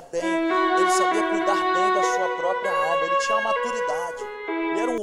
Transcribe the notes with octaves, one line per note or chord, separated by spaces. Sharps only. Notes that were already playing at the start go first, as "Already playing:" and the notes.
E4
F#4
E4
F#4
B4
C#5
B4
G#4
E4